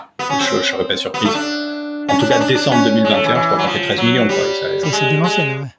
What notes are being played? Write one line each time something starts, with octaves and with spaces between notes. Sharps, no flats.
B3
C#4
C4
B3
A3
D4
C#4
D4
C#4
D4
D4
C#4
G#3
A3
E3
E3
F#3
F3
F#3
G3
G3
G#3
G#3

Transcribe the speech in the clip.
je, je, serais pas surpris. En tout cas, décembre 2021, je crois qu'on fait 13 millions, quoi. ça, ça c'est démentiel, ouais.